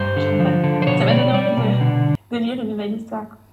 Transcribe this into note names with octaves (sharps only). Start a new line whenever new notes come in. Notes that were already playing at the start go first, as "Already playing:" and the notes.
Already playing: G2 C5
D3
F3
D3
C5
B2 C#5
G3 D5
G3 D5
B2
D3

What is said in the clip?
Je suis trop fan. Ça m'a donné envie de, de lire une nouvelle histoire